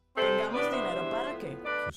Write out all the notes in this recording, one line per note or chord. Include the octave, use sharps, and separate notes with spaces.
C3 G3 C4 A4 C5
C3 E3 B3 D4 B4 D5
C5 E5
E2 C3 G3 D4
A2 F3 B3
B2 A3 D4 B4 D5